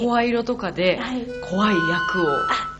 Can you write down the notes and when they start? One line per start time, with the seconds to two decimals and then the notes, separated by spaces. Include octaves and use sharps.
1.27 B4
1.59 C6 F#6
2.26 E6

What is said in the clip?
声色とかではい。怖い役をあ